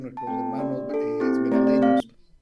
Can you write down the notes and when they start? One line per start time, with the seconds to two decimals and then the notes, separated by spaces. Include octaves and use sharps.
0.17 A5
0.27 A3 C4 F4 A4 G5
0.59 A#3 D4 G4 D5
0.89 D4 A4
1.20 C4 E4 G4
1.52 A3 C4 G4 D5
1.67 D5
1.82 C4 F5